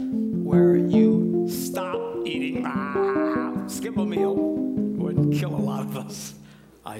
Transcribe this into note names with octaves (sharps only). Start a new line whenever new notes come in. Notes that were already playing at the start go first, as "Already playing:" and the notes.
Already playing: C4
A3
F3
F3
D4
A3
F3
F4
C4
C#5
A#4
F4
C4
B3
G3
G4
D#4
B3
G3
C4
G#3
G4
D#4
C4
G#3
F3
D3
D3
G#3